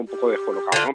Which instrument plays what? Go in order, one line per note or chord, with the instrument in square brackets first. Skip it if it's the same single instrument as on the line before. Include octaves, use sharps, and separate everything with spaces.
[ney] G4
[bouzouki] D3 F4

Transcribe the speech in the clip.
un poco descolocado, ¿no?